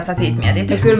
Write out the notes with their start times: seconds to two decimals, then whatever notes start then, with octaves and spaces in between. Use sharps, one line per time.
0.18 A#2
0.44 G2
0.82 C3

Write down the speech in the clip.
sä siitä mietit? No kyllä